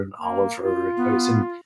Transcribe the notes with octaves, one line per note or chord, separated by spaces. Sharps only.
A#3
F4
B3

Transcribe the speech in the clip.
and Oliver, and I was in